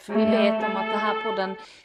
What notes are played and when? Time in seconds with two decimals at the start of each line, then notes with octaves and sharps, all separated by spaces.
0.11 A3
0.62 A4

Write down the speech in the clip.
För vi Ja. vet om att den här podden